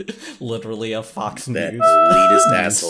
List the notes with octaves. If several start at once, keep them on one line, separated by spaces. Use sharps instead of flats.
E5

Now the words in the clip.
Literally a Fox That News elitist asshole.